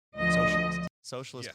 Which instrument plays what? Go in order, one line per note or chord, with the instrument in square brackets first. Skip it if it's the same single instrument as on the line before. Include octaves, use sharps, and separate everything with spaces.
[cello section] D2 D3 F3 D#5